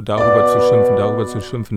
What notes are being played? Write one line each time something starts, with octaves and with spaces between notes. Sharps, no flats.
B2 B4 D5 D6